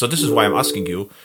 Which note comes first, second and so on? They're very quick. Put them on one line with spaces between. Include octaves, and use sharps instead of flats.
D4 F#4 G#4 A4 B4